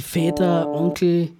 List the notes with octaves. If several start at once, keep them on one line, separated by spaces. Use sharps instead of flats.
D3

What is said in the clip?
Väter, Onkel,